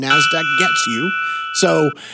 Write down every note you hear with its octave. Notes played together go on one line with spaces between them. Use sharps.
E6 F#6 D7 E7 F#7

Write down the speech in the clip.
NASDAQ gets you. So,